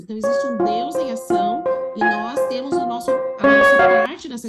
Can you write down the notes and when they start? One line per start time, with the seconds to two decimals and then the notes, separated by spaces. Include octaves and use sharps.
0.24 C#5
0.60 F4
0.95 C5
1.30 F4
1.66 C5
2.01 F4 G#5
2.37 C5
2.72 F4
3.08 C5
3.44 C#4 C#5
3.61 C#5
3.79 F#4 C#5 F5